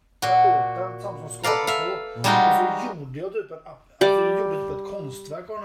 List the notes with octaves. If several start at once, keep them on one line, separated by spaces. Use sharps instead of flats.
A#2 F#4
A4 B4 D5 F5 A#5
E5 F5
G3 G#3 D#4 F4 F#4
G3 D5